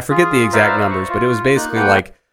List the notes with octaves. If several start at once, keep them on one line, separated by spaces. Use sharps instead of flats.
F4 G#4
B4 C5 D5 E5 F5 A#5
C#6
F4
A#3 D#4 F#6
A3 A#3 G4 B4 F#5 G5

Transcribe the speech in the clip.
forget the exact numbers but it was basically like